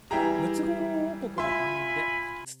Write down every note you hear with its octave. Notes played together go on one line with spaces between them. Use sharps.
E3 G3 E4 G#4 G5 A#5
F4 E5 G#5 B5 C6